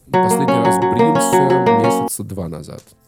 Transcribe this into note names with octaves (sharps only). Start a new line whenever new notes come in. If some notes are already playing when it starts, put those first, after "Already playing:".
F#3
A#3
C#4
F#3
F#3
A#3
C#4
F#3
F#3
A#3
C#4